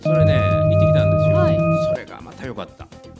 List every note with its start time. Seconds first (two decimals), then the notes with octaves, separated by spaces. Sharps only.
0.05 D#3 D#5
0.20 G2
0.36 G2
0.51 D#3
0.66 G2
0.81 D#3
0.97 G2
1.12 D#3
1.28 G2
1.42 E3
1.58 E3